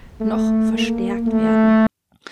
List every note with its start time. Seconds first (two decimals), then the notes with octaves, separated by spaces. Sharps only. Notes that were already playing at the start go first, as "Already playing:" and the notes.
0.20 A3
0.73 A#3
1.27 A3